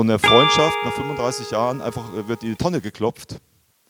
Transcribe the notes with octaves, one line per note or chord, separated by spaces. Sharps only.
G#4 A#4 D6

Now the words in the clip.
eine Freundschaft nach 35 Jahren einfach äh, wird in die Tonne geklopft,